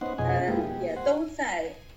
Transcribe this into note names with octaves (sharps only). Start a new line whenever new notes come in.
B3 C#4 D#4 C5 F#5
F2 B2 C#4 G#4 D#5 G#5
G#3 A#3 B3 E4 F4 G4
G4
C5 F#5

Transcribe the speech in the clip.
呃，也都在